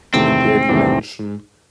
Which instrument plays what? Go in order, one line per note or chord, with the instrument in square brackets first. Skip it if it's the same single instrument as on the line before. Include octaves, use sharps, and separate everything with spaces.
[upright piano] E2 C3 D#3 A3 [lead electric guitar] C4
[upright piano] E2 C3 D#3 A3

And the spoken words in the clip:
in der die Menschen